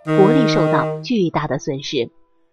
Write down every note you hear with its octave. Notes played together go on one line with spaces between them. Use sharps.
D#3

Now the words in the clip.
国力受到巨大的损失。